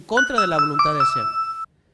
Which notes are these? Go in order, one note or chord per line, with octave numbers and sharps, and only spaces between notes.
F#6
E6
E6
D6
E6